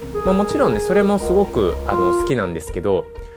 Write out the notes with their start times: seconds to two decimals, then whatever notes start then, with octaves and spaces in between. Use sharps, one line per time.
0.15 G#4
1.19 C#2
1.45 C#2
1.90 F4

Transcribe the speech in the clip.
まあ、もちろんねそれもすごくあの好きなんですけど